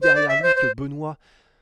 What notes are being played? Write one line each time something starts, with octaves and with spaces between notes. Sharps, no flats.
C5
D5
E5
C5
C5